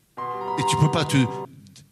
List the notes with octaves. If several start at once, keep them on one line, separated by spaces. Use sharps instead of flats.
B2 C6
G3
A#5
B2 B5
A#5
G3 C6
B2
G3
B2
G3